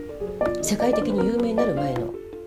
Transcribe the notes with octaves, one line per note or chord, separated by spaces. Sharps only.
F#3 G#4
B3 D5
D#3 D#5
A#3 D5
D5
D#3 B4
B4
A#3 A#4
F#3 B4
A#3 D5
A#2 F5